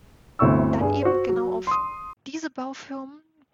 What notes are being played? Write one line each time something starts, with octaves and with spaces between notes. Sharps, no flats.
G1 D2 C4 E4 C#6 E6
G2 G#4
F#4 C5
F#3
C6 D#6